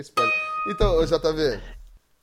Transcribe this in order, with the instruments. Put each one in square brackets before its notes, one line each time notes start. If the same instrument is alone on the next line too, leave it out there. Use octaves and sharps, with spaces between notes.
[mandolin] D#5
[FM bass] D#1